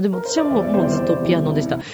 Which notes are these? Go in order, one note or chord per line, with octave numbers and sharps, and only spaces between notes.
A#4
C5
D5
E2 E5
C3 E3 G3 C5
D5
C5
E2
C3 E3 G3
C2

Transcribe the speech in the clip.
でも私はもうもうずっとピアノでした。